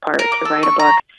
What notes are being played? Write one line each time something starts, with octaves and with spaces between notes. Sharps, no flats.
A#4
D6
A4
C#6
A#5